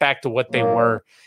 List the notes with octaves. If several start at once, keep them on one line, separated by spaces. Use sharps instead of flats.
A#2 F#3 A#3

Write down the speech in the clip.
back to what they were